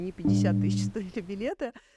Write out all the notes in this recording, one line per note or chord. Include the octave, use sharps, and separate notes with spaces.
A2 G3 D4